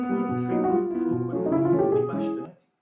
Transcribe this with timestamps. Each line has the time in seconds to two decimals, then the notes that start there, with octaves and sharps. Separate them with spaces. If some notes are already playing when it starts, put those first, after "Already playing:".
Already playing: B3
0.09 G3 A#3
0.29 B2
0.50 F#3 A#3 D#4
0.64 F#4
0.70 G3 F4
0.90 B3 E4
1.11 B2
1.32 F#3 A3 C#4
1.46 D#4
1.51 C#3 E4
1.65 F4
1.72 E3 A3 C#4
1.79 G4
1.92 B2 G#4
2.13 G#3 C#4 E4